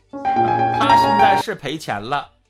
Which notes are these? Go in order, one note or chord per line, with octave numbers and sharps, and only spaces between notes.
C#4
G5
A#2 G5
G#5
C#4 G5
G#5
C#4
A#5
C#4 G#5
G5